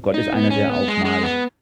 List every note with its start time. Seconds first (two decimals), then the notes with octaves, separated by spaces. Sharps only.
0.14 D#4
0.33 B3
0.50 C#4
0.69 B3
0.88 G#3
1.05 G#3
1.23 B3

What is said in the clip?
Gott ist einer, der auch mal